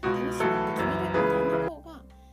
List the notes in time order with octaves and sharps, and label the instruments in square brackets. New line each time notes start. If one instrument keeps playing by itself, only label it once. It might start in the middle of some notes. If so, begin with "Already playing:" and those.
[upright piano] C#2 B2 F#4
B1 A2 E3 F#4 A4
F#1 F#2 E3
C#2 C#3 E3 G#4 B4
C#3 E3